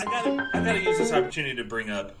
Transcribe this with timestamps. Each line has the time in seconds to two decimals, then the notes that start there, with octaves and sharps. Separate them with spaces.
0.07 C6
0.25 C#4
0.39 G6
0.54 F2
0.71 C7
0.86 A4
1.00 A#3
1.15 F#4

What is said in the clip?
I gotta, I gotta use this opportunity to bring up.